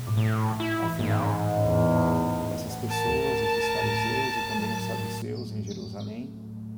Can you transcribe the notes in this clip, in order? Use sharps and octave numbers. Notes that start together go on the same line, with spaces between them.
A2
E4
G#2
E2
A#4 A5